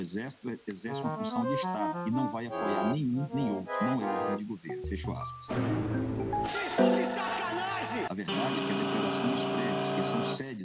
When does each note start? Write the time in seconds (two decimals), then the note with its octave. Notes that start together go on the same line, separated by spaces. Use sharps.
0.88 C#3
1.03 D#3
1.16 A3
1.31 B3
1.43 C5
1.63 F#3
1.78 D#4
1.93 F3
2.13 D4
2.50 F#2 F3 E4 G#4 C#5 G5
3.11 F3
3.27 F#2 A#3
3.67 C4 G#4 B4 D#5 E5 G#5
3.98 A#3 B3 D#4 F4 G4 G#4
4.69 F#4
4.84 D#2
5.04 B2
5.21 D6
5.57 C4
5.69 D#4
5.94 C4
6.20 G4
6.33 G#5
6.55 F6
6.78 G3 B3 F#4 B4 C5 E5
8.29 C#3 G3